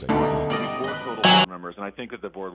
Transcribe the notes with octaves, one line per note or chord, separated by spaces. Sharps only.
B2 D3 G3 A3 D#4
G3 D5 D#5
B4 D#5
F#3 D5 E5 G5 G#5